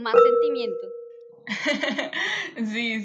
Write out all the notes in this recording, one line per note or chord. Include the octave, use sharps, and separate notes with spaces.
A#4 B4 E6